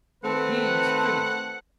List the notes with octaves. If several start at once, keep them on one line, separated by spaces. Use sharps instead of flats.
D#3 A3 C4 B4 F#5 A5